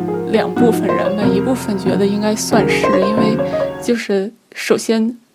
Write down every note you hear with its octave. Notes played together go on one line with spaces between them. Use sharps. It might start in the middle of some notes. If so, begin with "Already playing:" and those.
Already playing: G#2 F3
G#4
A#4
G#4
G#2 F3 F#4
D#4
C5
C#5
F2 C3 F#3 A#4
F2 C3 F#3
D#2 C#3 F#3 G#4
A#4
G#4
C5
C#5
C5
D#2 C#3 F#3 C5
C#5
D#5
C#5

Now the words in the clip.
两部分人吧，一部分觉得应该算是，因为就是首先